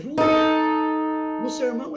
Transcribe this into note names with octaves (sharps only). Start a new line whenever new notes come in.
D#4 A4